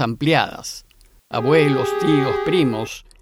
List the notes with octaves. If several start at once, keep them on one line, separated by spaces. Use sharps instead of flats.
G4 G#4